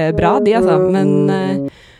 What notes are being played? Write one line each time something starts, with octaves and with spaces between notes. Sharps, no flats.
G#3
F#3
D3
C#3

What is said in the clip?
bra, de, altså. Men, eh,